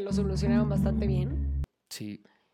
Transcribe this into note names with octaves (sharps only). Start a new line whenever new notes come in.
D2 G3
D2
A#3
D2
G3
C#2 A3
C#3
C#2